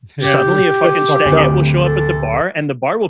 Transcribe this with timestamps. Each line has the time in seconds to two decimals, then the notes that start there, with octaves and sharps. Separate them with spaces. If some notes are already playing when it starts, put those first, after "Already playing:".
0.21 G4
1.24 D1 D2 F#7
1.84 A4